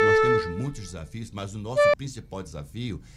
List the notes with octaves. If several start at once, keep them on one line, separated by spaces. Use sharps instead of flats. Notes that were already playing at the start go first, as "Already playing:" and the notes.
Already playing: A4
D5